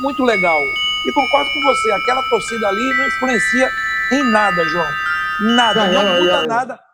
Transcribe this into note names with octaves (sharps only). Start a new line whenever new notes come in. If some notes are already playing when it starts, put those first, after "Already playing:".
Already playing: D#6
C#7
F#7
D7
E6
E6
G6
B6
A6
A6
D#6
G6
F6
F#7
F7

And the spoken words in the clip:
muito legal. E concordo com você. Aquela torcida ali não influencia em nada, João. Nada. Não muda nada